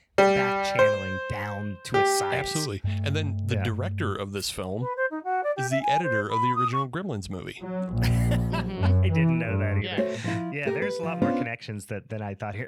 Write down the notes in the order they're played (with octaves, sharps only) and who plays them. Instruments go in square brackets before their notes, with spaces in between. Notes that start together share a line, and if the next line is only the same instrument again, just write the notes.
[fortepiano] G3
C5
G4
[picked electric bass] G2 A3
[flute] B4
C5
D#4
F#4
D5
G4
E5
G#5
C5
B5
D#6
C#6
[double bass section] F#3
A#1
F#2
E3
G2
[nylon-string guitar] A3 F#4 C5 C#5
F3 E4
A3 G4 A#4
B4
F3
B3 C#4 D4 F4 C5